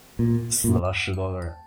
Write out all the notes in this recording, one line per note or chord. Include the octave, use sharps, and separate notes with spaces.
A#2
A#2